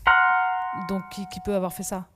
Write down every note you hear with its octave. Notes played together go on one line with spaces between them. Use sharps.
F#5 A#5 C6 F6 F#6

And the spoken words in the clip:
Donc, qui, qui peut avoir fait ça?